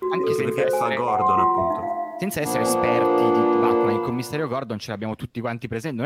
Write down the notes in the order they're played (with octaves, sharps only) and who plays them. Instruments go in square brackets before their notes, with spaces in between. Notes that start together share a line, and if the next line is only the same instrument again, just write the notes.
[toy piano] F#4
A4
C5
G#5
A#5
F#5
C6
F4
E5
D#4
F5
[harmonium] A#2 F3 A#3 B3 D4